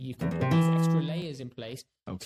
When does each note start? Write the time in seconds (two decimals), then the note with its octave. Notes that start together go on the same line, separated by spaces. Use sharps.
0.21 E2
0.31 E2
0.41 C3
0.51 E3